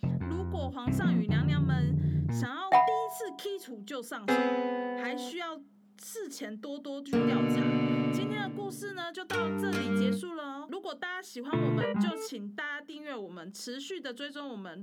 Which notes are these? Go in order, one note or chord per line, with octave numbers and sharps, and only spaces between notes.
F1
F2
C2 G2 E3 C4
F3 A#3 C4
F2 D3 D#3 F3
A#2
E5 F#5 B5
B3 C4 G#4
B2 D3 A#3
G2 A#4
G2 A#3
B2 D3 A3 F4
A#4 B4 C#5 D5
G3 G#3
A4